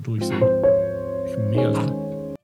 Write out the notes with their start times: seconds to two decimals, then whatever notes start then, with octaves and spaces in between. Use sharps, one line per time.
0.18 G#2 F3 C4
0.41 C5
0.63 C#5
1.55 D#3 G#3 C#4